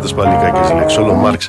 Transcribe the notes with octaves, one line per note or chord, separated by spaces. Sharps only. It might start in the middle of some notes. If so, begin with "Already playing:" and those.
Already playing: C#2 C#3 G#3
C#2 C#3 G#3 A#3
F#3
E3
D#3
E2 B2 E3 G#3 B3